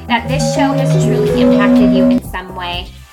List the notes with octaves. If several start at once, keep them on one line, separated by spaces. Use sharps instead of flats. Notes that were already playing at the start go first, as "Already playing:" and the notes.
A#3
D#3 C#5
A#3 C#5
C#4 D#5
D#3 C#5
D#3 D#5
F#4
A#3 G#4
F3 G#4
B3 B4
C#5
F3 D#5
B3 C#5
F3 D#5
B3 C#5